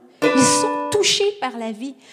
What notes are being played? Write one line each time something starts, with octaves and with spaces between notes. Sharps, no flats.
D4 B4